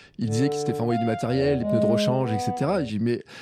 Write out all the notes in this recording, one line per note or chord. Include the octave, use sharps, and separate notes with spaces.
D3
F5
E2
G#3
B3
E2